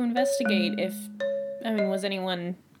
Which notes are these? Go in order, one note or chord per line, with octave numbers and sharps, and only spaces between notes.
C#5
G#3
C#5
D#5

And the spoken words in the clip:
investigate if I mean, was anyone